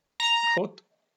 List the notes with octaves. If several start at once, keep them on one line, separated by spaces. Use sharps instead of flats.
A#5